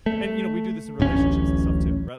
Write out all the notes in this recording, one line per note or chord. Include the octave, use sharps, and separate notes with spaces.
A3
D1 A1 C#4